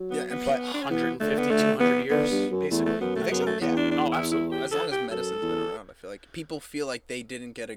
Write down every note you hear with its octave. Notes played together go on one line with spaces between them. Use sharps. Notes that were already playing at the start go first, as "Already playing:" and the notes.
Already playing: F#3
B3
B3
D4
C#4
E3 B3
D3 A3
B3
A3
B3
D3 B3
G2
F#2
E2 A3
A3
F#2 B3
A3
F#2 B3
A3
E2 B3
D4
D4
E4
E4
G4
A4
G4
F#2 A4
E2